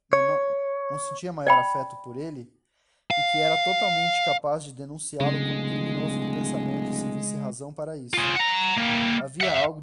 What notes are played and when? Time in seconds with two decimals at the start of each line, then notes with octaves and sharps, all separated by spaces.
0.13 C#5
1.47 D5 G5 B5
3.11 F5
5.20 D1 C#3 G#3
8.14 F4 G#4
8.36 F#5 A#5
8.78 G3 A#3
9.41 E5 F#5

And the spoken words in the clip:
menor... não sentia maior afeto por ele, e que era totalmente capaz de denunciá-lo como criminoso do pensamento se visse razão para isso. Havia algo